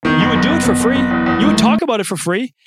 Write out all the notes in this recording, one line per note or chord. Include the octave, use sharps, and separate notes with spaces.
D#3 B3
F#1
F#1
F#1
F#1 B3
F#1
F#1
E2
E2
D#3 G#3
A3